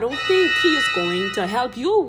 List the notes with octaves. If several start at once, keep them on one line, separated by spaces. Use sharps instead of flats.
D#6 E6 F#6 A#6 B6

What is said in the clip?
don't think he is going to help you.